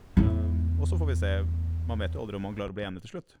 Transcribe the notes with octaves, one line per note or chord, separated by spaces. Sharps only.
E2 E4